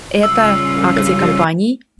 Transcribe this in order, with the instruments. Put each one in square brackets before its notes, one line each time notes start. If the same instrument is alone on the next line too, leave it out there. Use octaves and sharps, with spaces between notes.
[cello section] C#3 G3 C#4 F4 [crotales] E6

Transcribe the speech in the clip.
Это, Это акции где? компаний,